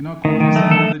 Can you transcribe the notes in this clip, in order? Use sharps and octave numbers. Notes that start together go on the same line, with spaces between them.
D#3 A3
A3
D#3
F#3
E3 A3
A4